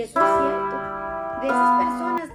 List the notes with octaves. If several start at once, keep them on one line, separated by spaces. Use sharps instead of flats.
G3 E4
B3 F5